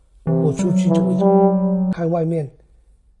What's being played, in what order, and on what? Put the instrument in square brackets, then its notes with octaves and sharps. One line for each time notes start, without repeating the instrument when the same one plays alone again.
[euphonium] C3 [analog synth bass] E3
[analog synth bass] G3
F#3
[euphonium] E3
G3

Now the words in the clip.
我出去走一走，看外面